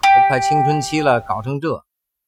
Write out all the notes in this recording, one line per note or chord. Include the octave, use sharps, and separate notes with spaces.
G4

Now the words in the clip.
都快青春期了，搞成这，